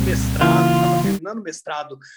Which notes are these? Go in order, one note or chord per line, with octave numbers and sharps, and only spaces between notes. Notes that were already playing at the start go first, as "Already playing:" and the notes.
Already playing: C2 A#2 G3 C4
C#3 E3 A#3 E4 F4
G3